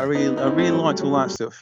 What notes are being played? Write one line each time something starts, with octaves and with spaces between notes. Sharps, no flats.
B3 D#4
D#4
C4 E4
A3 C4
F#3
A3
G3
F#3
G3